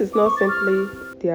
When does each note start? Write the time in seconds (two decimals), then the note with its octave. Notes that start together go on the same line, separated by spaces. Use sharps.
0.13 D6
0.24 C#6
0.36 A6
0.48 F6